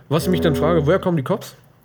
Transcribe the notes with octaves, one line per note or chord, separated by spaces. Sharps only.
E2